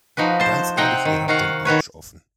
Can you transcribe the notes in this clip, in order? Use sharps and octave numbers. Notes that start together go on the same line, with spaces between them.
F3 D#4 F#4 B4
C5 A5
C3 C4 D#4 F#5 G5 A#5
D#3
D#3 F#4 F5 F#5
D#3 F#4 B4 C#5